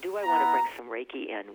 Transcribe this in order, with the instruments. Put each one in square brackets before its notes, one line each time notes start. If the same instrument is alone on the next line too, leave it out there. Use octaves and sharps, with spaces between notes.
[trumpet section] B3 E4 A#5